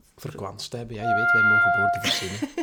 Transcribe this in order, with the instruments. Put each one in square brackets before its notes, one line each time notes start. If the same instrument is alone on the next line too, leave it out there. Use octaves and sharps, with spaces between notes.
[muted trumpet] F5